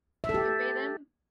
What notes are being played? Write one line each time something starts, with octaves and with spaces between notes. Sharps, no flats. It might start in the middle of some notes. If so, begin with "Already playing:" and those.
E5
A4
G4